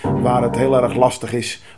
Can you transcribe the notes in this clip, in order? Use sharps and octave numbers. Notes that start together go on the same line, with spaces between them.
C#2 C#3 G3 A#3 A#4
A#4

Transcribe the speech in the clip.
Waar het heel erg lastig is